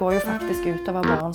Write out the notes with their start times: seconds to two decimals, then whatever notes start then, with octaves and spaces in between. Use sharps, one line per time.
0.10 D5
0.25 A3
0.40 F4
1.03 E2 A#4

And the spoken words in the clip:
går jo faktisk utover barn